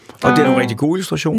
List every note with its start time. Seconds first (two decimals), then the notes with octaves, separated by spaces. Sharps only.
0.24 B2 G3 B3
0.45 C4